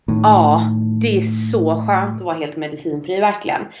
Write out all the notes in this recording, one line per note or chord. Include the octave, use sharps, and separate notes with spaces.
A2 D#3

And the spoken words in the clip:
Ja, det är så skönt att vara helt medicinfri verkligen.